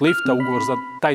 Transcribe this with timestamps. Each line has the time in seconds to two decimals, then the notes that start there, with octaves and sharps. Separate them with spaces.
0.07 F6
0.25 C3
0.40 B5